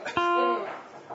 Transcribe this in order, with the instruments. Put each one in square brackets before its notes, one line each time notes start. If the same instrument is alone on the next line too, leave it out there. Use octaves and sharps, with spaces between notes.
[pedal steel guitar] F4